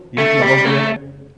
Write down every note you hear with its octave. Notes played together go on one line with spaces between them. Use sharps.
A3
G3
A3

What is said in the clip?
Ježíš navazuje,